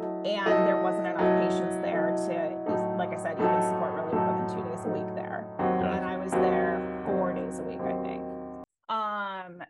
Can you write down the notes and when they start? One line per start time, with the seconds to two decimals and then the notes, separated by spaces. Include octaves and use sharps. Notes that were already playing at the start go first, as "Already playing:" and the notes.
Already playing: F#3 A3 E4 A4 D#5
0.46 F#3 A3 E4 A4 D#5
1.19 F#3 A3 E4 A4 D#5
1.92 F#3 A3 E4 A4 D#5
2.66 A2 F#3 A3 D#4 A4
3.39 A2 F#3 A3 D#4 A4
4.12 A2 F#3 A3 D#4 A4
4.85 A2 F#3 A3 D#4 A4
5.59 D#2 D#3 F#3 C4 F#4
6.32 D#2 D#3 F#3 C4 F#4
7.05 D#2 D#3 F#3 C4 F#4
7.79 D#2 D#3 F#3 C4 F#4